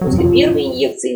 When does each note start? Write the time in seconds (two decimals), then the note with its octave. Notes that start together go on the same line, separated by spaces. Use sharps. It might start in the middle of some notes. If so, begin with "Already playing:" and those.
0.01 F#3
0.07 C3
0.13 F#2
0.18 F3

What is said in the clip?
после первой инъекции,